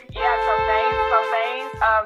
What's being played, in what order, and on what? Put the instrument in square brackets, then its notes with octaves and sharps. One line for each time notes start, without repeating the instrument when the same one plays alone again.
[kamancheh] A4 C5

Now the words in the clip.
yeah, so things, so things, um,